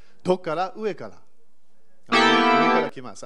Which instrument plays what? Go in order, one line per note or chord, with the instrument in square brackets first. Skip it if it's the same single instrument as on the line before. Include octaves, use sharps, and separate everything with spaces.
[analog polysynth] A#3 B3 E4 G4 A4 G5